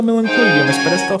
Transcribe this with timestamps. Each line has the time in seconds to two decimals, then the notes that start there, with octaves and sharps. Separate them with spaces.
0.25 D#4 G#4 C5 F5 G5
0.65 C#4 F#4 A#4 G#5